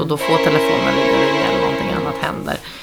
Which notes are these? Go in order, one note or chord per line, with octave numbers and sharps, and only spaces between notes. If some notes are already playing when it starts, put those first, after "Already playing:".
C#4 E4 A#4 C5 C#5